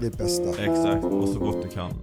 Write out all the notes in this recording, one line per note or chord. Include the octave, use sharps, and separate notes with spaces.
F3
E3
F2
G2
F2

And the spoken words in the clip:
ditt bästa. Exakt, och så gott du kan.